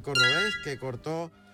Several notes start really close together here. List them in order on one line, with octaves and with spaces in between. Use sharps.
F6 B6 G#6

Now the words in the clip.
Cordobés, que cortó